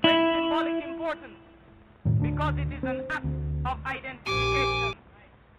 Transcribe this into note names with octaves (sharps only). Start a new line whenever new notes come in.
E4
F2 A2 D#3
D2 D4
C4
D2
A#1 F3 G4 G#5 D6